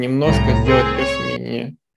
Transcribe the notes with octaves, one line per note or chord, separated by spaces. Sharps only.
C2 A2 A#5
C4 G#4 A#4
C#5